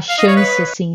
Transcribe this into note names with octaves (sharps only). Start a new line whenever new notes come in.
F5
D#5
C#5
B4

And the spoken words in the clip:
chance, assim,